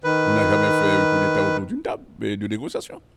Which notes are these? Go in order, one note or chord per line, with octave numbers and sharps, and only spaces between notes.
D#3 B4